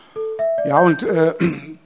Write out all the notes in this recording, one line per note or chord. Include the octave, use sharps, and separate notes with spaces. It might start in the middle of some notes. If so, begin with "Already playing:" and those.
A4
E5
D5
G6
A#4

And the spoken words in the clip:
Ja, und äh,